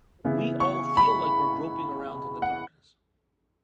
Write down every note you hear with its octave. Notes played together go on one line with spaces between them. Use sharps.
C#3 E3 B3 E4
C#6
B5
F#5